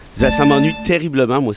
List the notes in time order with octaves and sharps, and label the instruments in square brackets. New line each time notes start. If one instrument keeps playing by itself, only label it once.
[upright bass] A3 [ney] D5 [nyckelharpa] A5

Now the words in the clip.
Ça, m'ennuie terriblement, moi.